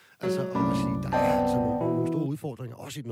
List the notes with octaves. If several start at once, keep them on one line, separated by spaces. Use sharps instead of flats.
F#3 G#3
C2 F#2 A#2 A3 C#4 D4 B5
B3 C4 D5 D#5 G5 A5
B2 E3 E4